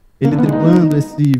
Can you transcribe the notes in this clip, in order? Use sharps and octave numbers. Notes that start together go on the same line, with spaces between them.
A#3
D3
B3
G#3
D#4